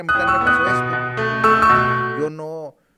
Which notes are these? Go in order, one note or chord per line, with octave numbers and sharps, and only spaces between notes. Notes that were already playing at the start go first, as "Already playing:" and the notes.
D#6 F#6
A2
C#6 E6
B3
D#6 F#6
B2
B2
A3
A3 C#6 E6
C#6 E6
B2